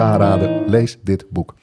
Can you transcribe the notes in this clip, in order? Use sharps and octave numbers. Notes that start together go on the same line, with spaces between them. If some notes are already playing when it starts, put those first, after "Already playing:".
Already playing: A2 E3
D#4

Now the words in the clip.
aanraden, lees dit boek.